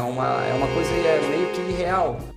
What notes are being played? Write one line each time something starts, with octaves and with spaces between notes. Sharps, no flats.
G#3 F#4 G#4 A#4 C5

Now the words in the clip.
Uma, é uma coisa é meio que irreal.